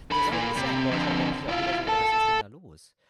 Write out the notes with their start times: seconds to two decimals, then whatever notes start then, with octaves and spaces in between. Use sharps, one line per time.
0.11 D3 B5
0.32 A#2
0.57 C3
0.91 F2 D3
1.49 E4 F4
1.88 A4 A5